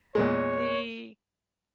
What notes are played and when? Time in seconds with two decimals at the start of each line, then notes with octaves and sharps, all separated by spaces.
0.15 E2 A#2 G#3 C#5